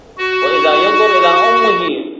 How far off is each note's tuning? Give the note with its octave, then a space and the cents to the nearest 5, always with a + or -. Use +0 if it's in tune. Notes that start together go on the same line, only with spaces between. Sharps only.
F#4 +15